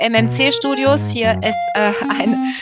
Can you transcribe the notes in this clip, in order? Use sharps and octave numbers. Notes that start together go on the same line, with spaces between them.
B2
A#4
G#4
G#2
F#2
F5
A#4
C#4
C4